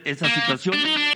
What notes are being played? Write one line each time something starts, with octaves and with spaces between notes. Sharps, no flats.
A#3
D4
D#4
D4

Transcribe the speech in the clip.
esa situación,